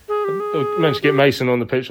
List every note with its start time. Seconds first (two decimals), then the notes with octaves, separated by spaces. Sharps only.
0.09 G#4
0.24 G4
0.40 G#4
1.02 G4